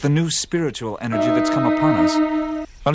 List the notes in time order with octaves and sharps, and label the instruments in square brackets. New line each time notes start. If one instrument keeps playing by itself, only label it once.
[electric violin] D#4 [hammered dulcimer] E5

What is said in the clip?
the new spiritual energy that's come upon us, well,